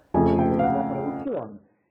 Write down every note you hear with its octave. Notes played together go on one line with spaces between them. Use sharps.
F2 C#3 F3 A3 G#5
G5
F5
F#5